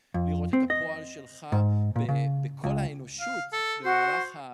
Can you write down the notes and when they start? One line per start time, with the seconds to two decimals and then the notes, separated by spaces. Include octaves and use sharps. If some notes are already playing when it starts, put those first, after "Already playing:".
0.14 F2
0.53 C4
0.70 D#5
1.52 G#2
1.96 A#2
2.09 C#3
2.64 C#2
3.20 F5
3.52 A4
3.84 F#4 C5